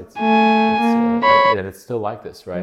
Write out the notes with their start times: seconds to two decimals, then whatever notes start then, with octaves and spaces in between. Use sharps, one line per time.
0.20 A3 G#5
0.81 A#3
1.23 C#5 B5